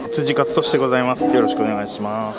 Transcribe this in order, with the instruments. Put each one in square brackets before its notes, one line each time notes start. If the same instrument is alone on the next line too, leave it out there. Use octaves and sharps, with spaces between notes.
[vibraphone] A#4
[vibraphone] C#4 [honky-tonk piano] D#4 B4 F#5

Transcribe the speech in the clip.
辻勝としてございます。よろしくお願いします。